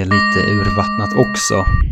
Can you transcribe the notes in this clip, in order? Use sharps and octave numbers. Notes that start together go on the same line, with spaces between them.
G#3 D6 A#6